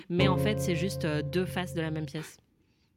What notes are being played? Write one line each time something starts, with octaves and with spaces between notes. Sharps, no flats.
F2 C#3 C5